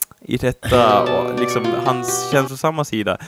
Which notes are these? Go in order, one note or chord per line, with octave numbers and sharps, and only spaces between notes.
B2
G4
A5
D5
C#6
F4
F#4
G4
C#4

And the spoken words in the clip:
I detta, och liksom hans känslosamma sida.